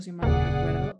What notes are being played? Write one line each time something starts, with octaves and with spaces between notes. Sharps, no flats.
F1 D#2 A#2 C#3 A#3 G#4 D5 F#5